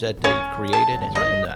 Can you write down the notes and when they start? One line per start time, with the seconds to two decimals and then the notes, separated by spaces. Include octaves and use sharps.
0.24 C#4
0.73 A5
1.15 D#5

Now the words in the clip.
that they created and, right. and the